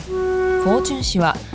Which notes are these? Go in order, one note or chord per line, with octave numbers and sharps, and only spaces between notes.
F#4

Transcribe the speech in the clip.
フォーチュン氏は